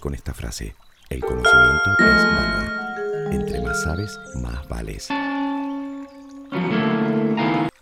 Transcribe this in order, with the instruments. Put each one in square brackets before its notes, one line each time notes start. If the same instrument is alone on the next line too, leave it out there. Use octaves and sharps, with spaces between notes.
[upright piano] G4 A4
[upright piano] A4 F5 [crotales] F6
[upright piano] F3 G#3 A3 [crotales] A#6
[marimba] F#5
G#4
D#3
G3
A4
F5
F6
[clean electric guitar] C#4 A5
F3 F#3 B3 C#4
D3 A3 A#3 E4
D#3 B3 E4 F5 G#5 A#5